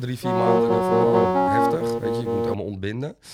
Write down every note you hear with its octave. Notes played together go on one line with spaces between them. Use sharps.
F#3
A#2
F#3
A#2
F#3
C#4
A#2
A#2
A#2
A#2